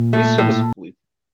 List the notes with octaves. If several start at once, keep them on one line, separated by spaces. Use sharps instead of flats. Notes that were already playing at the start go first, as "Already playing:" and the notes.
Already playing: A#2
A3
A2